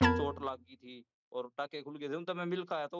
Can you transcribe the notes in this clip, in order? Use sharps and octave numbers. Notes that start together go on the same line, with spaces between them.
F2 B3 A#4 A5 B5 G#6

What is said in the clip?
चोट लग गई थी और टाके खुल गए थे उन तो मैं मिल खाया तो